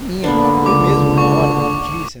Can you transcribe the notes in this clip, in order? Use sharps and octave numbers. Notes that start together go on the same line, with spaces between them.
D3 A#3 B3 D4
C#2 D6
C#6